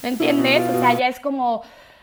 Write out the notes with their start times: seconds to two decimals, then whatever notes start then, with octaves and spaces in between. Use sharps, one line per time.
0.20 B2 E4
0.38 B2
0.56 B2 F4
0.74 B2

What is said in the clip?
¿Me entiendes? O sea, ya es como,